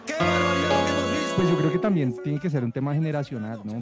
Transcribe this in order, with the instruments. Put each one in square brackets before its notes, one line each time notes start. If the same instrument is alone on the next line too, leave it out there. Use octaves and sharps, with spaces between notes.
[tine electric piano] F#2 B6 [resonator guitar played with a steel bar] F3 [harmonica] E4 B4 C#5
[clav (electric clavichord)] G#3 C#4
[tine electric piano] F#4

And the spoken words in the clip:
¡Qué barbaridad lo que hemos visto! Pues yo creo que también tiene que ser un tema generacional, ¿no?